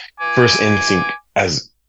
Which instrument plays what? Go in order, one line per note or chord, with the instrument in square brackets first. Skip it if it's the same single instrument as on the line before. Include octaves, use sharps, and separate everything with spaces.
[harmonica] G#5 D6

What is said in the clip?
first instinct as